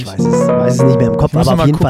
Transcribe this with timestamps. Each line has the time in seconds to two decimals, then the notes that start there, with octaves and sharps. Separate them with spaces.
0.18 C#3 F3 A#3
0.25 A#4
0.33 B4
0.41 C#5
0.49 B4 D#5
0.79 A#4 C#5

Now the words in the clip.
Ich weiß es, weiß es nicht mehr im Kopf, aber auf jeden gucken.